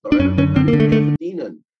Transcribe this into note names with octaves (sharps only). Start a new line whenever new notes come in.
D4
F#2 C#4
D3 C#4
D3 C4
A#3
D3
A3
A3